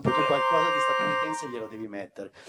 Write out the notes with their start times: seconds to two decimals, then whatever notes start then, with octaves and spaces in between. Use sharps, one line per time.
0.06 C5 A#5 C6 D6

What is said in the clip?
perché Certo. qualcosa di statunitense glielo devi mettere.